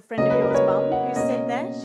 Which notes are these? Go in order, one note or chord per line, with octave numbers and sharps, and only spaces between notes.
C#3 F#3 A#3 C#4 D#5
B4
A#4
B4
C#5
D#5
F#5
B2 A#3 C#4 D#5